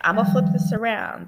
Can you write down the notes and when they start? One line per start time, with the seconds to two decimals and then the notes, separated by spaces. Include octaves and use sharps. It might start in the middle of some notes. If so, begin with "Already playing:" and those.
0.14 G3
0.19 F3
0.23 D#3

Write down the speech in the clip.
I'm to flip this around.